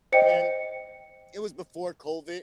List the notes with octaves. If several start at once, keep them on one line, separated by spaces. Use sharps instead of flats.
C5 D#5 G5 C#7